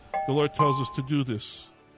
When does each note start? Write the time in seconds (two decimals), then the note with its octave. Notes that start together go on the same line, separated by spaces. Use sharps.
0.14 D#5 G5
0.59 G#5 C6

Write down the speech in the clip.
The Lord tells us to do this,